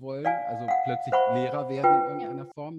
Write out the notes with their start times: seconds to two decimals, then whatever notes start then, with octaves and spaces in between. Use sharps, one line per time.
0.25 D5 F5 G#5
0.68 F5 F#5
1.12 C5 E5 F#5 B5 C#6
1.84 F4 B4 G5